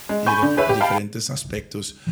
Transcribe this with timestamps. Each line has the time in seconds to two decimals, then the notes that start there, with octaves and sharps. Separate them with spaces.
0.09 G#3
0.26 G#5 B5 C#6 G6
0.42 D3
0.57 G#4 B4 C#5 E5
0.69 G4
0.81 F5 G5 A5 B5